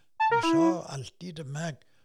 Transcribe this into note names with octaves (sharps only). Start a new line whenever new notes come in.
A5
A#4
E4